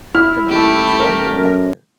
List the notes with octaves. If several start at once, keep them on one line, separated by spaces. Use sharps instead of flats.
E4 F6
D#1 A3 G4
A#4
F#2